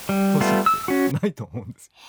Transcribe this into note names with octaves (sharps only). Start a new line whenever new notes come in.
G3
G3 A3 B3 F4
E6
C#4 F#4